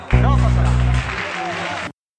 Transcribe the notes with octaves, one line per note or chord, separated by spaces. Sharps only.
B1